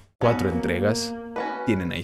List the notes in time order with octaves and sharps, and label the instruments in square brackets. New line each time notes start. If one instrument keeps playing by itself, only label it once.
[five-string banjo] F#3 C#4 F#4 [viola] B3
[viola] A#3
A#3
[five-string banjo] C#4 F#4 B4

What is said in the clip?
cuatro entregas. Tienen ahí